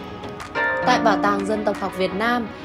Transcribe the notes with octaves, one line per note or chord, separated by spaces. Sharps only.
A#4 C5 D5 A5 A#5
F3 D4